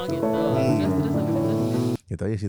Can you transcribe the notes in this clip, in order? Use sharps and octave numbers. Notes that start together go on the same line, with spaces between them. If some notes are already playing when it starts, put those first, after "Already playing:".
Already playing: B4
E4
A3 C#5
E3 B4
C#5
A2 E5
D3
F#2
D3
A2 D5
E3
C#5
A2
B2
B2